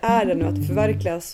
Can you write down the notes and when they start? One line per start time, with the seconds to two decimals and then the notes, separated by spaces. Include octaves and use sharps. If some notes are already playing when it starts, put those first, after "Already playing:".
0.08 G3
0.16 A#3
0.24 B3
0.33 C#4
0.41 G2 D4
0.61 D3
0.71 C#4
0.80 G2